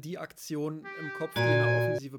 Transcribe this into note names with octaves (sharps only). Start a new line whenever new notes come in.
G4
A#2 F#4 D5 G#5